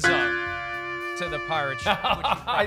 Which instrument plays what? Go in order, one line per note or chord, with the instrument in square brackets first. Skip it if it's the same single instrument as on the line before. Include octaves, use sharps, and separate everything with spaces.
[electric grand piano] F4 B6 [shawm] D5 [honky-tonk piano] F#6 G#6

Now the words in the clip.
zone to the Pirates. I